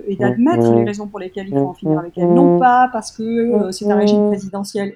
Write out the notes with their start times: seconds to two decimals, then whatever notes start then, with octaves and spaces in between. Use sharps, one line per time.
0.19 B2
0.53 A#2
1.52 C#3
1.85 D#3
2.18 F3
3.51 G#3
3.84 G#3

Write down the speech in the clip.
d'admettre les raisons pour lesquelles il faut en finir avec elle. Non pas parce que euh, c'est un régime présidentiel.